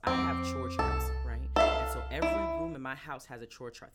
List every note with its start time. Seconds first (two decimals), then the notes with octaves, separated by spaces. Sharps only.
0.07 F2 C4 D6
0.79 C2 A4
1.56 A4 E5 F5
2.22 E4